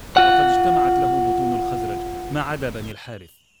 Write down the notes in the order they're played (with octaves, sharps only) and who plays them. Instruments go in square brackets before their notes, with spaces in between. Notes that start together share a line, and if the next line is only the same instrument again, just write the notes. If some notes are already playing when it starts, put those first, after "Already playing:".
[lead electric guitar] F4 F#5